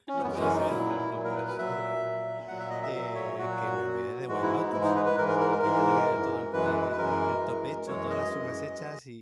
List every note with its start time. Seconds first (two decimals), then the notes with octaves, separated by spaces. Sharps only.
0.08 C#4
0.23 F#2 E3 G#3 B3
0.39 C#4
0.54 D#4
0.69 A#2 F#3 E4
1.13 A#2 F#3
1.24 A#4
1.36 B4
1.47 B4
1.58 A#2 F#3 E5
2.03 A#2 F#3
2.48 A#2 F#3 F#5
2.59 E5
2.70 D#5
2.83 E5
2.93 A#2 F#3 E5
3.15 C#5
3.38 A#2 F#3 F#4
3.82 A#2 F#3
4.28 G#2 E3 G#3 F#4
4.43 E4
4.58 D#4
4.72 G#2 E3 G#3 E4
4.84 D#4
4.96 B4
5.06 B4
5.18 G#2 E3 G#3 A#4
5.28 A#4
5.40 A#4
5.51 A#4
5.62 G#2 E3 G#3 A#4
6.07 F#2 E3 G#3
6.53 F#2 E3 G#3 B4
6.82 B4
6.92 B4
6.97 F#2 E3 G#3 A#4
7.42 F#2 E3 G#3
7.86 F#2 E3 G#3 C#5
8.10 D#5
8.32 F#2 E3 G#3
8.77 E3 G#3